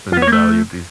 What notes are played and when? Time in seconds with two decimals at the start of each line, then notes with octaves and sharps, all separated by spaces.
0.12 F4
0.17 B3
0.22 C#5
0.27 A#3
0.33 A3